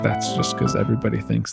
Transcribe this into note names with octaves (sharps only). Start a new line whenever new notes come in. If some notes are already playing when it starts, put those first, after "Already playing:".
Already playing: A2 E5
F#5
G3 C4
D6
C2 E6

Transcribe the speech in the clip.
that's just because everybody thinks